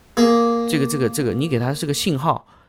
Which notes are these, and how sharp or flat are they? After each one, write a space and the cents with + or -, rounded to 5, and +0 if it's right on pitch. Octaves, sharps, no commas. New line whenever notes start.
A#3 +0 G#4 +0